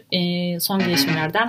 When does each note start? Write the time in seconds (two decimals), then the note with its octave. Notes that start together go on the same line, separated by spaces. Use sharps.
0.80 A#2
0.93 C#3
1.08 D#3